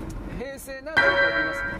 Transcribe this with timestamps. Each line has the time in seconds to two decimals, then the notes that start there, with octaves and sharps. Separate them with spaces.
0.97 E4 A#4 C#5 G6 B6